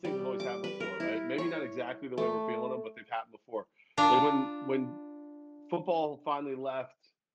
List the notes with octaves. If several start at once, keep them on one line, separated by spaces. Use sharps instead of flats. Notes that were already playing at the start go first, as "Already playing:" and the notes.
G3
D6
B4
A#4
E4
C#5
A3
D4 F4 A#5